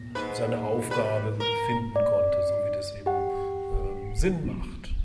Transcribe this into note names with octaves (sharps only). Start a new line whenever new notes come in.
G#2 B4
G3 B4
A#4
D5
G4 F#5